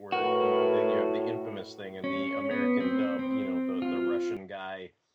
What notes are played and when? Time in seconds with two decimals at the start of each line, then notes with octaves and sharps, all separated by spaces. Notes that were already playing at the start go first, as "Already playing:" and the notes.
0.12 A2 F#4 A#4 B4
2.04 C#4
2.51 B3
2.80 C4
3.19 C4
3.82 F4